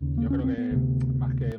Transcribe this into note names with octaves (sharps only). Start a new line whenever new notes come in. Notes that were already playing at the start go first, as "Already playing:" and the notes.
Already playing: D#2 C#3
A#3
C#4
C4
B3
D2 C3